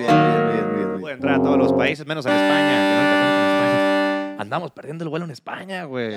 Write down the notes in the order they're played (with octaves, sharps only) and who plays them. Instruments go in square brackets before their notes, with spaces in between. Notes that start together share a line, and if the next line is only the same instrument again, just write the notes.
[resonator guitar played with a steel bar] D#3 F#3 A#3
[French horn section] F#2 C#3 C4
[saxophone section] G3 D4